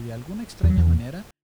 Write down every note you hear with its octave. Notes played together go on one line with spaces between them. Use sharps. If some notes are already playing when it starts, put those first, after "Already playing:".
E2
F#3
E2